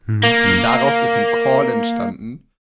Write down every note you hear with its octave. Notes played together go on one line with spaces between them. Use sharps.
A#3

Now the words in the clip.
Mhm. Und daraus ist ein Call entstanden,